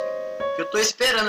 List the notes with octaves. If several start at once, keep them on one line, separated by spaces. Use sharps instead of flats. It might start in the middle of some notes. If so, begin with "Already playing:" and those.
Already playing: C5 C#5 D#5
C#5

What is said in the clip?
cara. Que eu tô esperando,